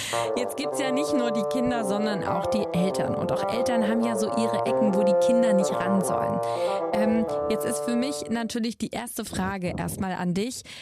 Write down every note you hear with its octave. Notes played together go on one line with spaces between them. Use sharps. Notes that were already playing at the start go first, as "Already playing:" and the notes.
A#2
A2
G2
D3
C3
D3
D3
D3
C3
D3
E3
G3
F3
E3
D3
C3
D3
F3
G3
F3
F3
G2
A2
A#2
A2
A#2
C3
F3
D3
C3
A#2
A#2
A2
C3
A#2
F3
G3
E3
F3
E3
D3